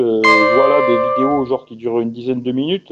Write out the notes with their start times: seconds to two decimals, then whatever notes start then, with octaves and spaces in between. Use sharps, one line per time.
0.24 C5 D5 C6 C7